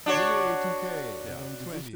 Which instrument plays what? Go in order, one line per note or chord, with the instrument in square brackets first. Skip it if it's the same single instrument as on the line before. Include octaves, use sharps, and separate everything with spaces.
[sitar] D4 F#4 C#5